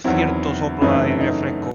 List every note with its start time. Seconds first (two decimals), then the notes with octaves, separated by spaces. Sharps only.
0.04 E2 D#3 F#3 C4 E4
0.82 F#2 C#3 E3 A3 C4 D#4
1.21 D#4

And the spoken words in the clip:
cierto soplo de aire fresco